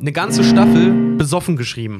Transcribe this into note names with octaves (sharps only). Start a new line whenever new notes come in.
C3 D#3 A#3